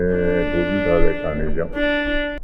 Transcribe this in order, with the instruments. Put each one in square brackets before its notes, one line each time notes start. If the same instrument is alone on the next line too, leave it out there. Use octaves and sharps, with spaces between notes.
[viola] D4
D4